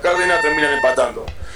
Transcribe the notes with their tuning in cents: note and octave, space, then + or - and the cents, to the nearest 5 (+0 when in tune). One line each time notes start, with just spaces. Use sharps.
A5 +45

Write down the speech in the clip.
Cárdenas terminan empatando.